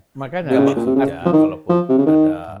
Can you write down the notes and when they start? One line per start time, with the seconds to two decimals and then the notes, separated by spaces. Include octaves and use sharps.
0.50 C3
0.58 C#3
0.76 A#2
0.86 C3
0.96 C#3
1.25 F3
1.33 D#3
1.69 F3
1.89 C3
1.98 C#3
2.06 D#3